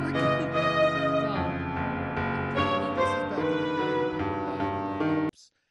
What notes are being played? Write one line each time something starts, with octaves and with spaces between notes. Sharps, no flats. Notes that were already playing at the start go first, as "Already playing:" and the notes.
Already playing: F#1 C#3
E3 D#5
E3 D#5
C#3
F2
F#1
F#1
G2 C#5
G2 C5
D#3 B4
F#3
G2
G2
D#3